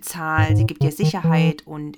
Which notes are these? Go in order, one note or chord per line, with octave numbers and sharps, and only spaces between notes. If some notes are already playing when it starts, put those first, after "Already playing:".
G#2
G#2
A2
C#3
D#3
E3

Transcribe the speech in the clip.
Zahl, sie gibt dir Sicherheit und